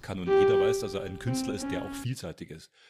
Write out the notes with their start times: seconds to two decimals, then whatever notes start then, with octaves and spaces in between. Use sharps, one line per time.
0.28 G4
1.27 C4
1.59 C#4